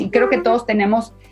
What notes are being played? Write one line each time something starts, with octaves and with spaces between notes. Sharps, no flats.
G#4
G4
F4
F#4